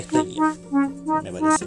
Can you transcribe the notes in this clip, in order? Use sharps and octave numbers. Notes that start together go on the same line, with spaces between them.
D#4
D#4
C#4
D#4
D#4